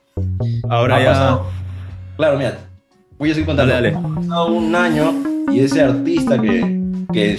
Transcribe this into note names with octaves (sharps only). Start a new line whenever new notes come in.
F#2
A#2
A#2
A2
F#2
F2
D#3
F3
D#3
F3
A3
A#3
C#4
D#4
C#4
C#4
C4
A#3
A3
A#3
F#3
F3